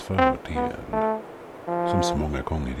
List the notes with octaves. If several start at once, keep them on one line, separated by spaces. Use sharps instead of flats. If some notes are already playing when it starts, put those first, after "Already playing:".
C4
B3
A3
F3